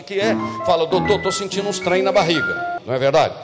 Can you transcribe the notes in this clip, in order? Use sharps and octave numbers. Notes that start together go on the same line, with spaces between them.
A2
C6
E5
E2
B6
E6
F#3
C#7
C4
C#7
F6
F4